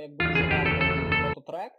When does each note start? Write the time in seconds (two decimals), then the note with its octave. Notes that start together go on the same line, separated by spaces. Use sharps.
0.20 E2 F4
0.35 F#1 G#4
0.50 F#1 G4
0.65 F#1 A4
0.81 F#1 A4
0.97 F#1
1.12 A4